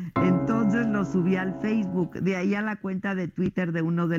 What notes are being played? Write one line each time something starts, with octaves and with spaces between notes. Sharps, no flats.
C2 C#3 C6 E6 C7